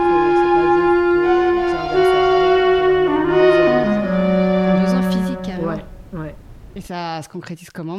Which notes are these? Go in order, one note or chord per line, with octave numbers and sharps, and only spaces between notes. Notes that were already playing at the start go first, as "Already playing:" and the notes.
Already playing: F4 G#5
F#5
F5
F#4
D4
D#4
F4
F#4 D#5
F4
B3
G#3
F#3 G#3 D5